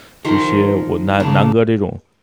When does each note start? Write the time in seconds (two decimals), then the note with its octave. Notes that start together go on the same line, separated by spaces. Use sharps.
0.25 D#3 F3 A#4 C5
1.20 C#3 A#3 A5